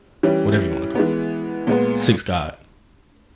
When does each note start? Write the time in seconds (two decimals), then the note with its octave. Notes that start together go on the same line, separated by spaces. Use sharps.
0.23 E3 G3 C#4
0.95 E3 G#3 B3
1.67 A#2 G#3 B3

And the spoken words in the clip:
whatever you want to call him, Six God,